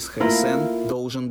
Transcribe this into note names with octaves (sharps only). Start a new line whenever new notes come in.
A3 A#3 E4 F4 A#4